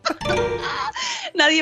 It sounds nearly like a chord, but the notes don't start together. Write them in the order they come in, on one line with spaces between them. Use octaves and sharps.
A5 D5 F4 G5 A#4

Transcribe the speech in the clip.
Nadie